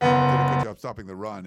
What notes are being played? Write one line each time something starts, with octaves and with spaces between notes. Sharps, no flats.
F#1 B3